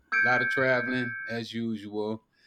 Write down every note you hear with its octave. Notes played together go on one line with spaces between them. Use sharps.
E6 G6 G#6 C#7 D7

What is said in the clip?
A lot of traveling as usual.